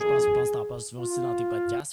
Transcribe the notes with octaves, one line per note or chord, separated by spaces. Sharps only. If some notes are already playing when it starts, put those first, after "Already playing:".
Already playing: F2 D#3 A#3 G#4
F4